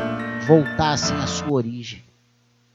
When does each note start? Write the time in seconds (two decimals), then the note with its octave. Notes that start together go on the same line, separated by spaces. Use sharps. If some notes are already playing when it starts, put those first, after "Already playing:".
Already playing: A#2 A3 D4 G6
0.19 A#6
0.46 A6
0.66 A6
0.84 G6
1.02 F2 D3 A3 D4 E6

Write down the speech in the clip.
voltasse à sua origem,